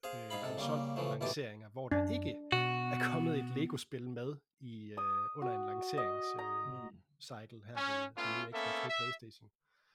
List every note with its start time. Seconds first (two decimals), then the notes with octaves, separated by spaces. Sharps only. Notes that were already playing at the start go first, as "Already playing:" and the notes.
0.03 G#4 C5 F5
0.30 G#2 G#4 F5 B5
0.42 C3 G#3 A4
0.58 C#3 G3 A#3
0.96 C#3 E3 F3 A3
1.21 A1 B2 D#3 E3 G4 A5
1.91 F#2 D4
2.52 B2 B3 F#4
4.97 D#6
5.42 F#4
5.97 D#5
6.39 A#5
7.76 C#4
8.17 A3 B3 C#4 F4
8.54 A#3 B3 C#4 A4 E5
8.89 E5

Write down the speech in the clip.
øh, konsol-lanceringer, hvor der ikke er kommet et Lego-spil med i øh, under en lanceringscycle øh, mm. her ved den nye Xbox, nye Playstation.